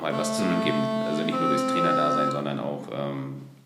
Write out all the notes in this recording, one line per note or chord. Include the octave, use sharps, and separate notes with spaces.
A3
C4